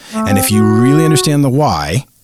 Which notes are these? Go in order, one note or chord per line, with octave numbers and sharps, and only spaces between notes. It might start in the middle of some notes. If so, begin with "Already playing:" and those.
A3
C4
F#4